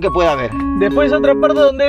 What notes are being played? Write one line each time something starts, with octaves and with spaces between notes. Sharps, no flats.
C#6
C#4 C#6
C#4 G#4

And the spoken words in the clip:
que pueda haber. Después otra parte donde